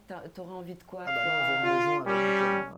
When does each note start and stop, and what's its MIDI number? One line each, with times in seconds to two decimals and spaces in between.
1.07 1.79 77
1.64 1.97 65
2.06 2.58 55
2.06 2.69 61